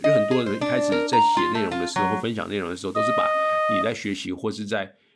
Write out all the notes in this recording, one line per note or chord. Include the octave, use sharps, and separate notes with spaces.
D#5
G#4
C5
D4
A#4
A#5
F4
A3
F4
F#3
D#5